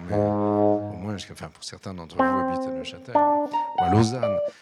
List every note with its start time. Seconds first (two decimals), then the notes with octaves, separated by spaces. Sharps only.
0.11 G#2
2.19 C4
3.15 D4
3.53 A#5
3.78 F#5
4.23 D5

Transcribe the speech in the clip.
mais au moins, pour certains d'entre vous habitent à Neuchâtel ou à Lausanne.